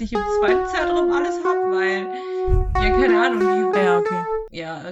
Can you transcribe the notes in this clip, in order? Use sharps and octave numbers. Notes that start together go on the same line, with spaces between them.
G#4
F#4
F4
F#4
F#4
F4
F#4
G#4
A4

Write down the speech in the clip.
ich im zweiten Zeitraum alles habe, weil, ja, keine Ahnung, dieses, ah ja, okay. Ja,